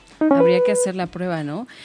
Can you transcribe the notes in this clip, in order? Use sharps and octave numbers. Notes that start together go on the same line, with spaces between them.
D#4
C#4
B4